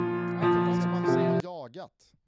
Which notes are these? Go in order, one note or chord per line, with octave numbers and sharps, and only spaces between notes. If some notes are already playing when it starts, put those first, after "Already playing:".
Already playing: A#2 F3 F4
A#2 F3
C3 F3